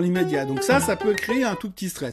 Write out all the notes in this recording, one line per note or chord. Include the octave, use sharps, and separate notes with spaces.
F#4
G#4
G4
E2
A5
G4
A#6
B4